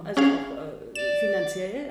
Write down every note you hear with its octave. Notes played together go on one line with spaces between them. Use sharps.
C#4 G#4 F5
D5 E7